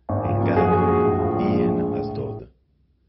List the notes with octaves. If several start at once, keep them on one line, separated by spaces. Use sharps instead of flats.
G#1
F3
F#2
F3 F#4 G#4
A#1
G#3
A2
F3
A#1
G#3
A2